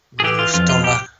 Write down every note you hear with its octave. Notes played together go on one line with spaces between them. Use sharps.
G#4
E3 G4
F4
F2 F4
F4
G4